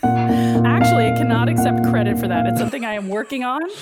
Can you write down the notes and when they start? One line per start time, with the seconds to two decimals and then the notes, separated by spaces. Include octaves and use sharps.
0.03 A#2 F#5
0.29 A#2
0.55 A#2
0.80 A#2 F5
1.07 A#2
1.32 A#2
1.58 A#2 F#5
1.83 A#2
2.10 A#2
2.35 A#2 F5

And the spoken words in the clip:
Actually, I cannot accept credit for that. It's something I am working on,